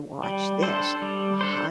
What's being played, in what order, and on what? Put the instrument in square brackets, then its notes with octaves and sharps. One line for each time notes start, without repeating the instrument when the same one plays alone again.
[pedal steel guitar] G3
D4 A4 C5
G3
D4 A4 C5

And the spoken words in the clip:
watch this. Well, how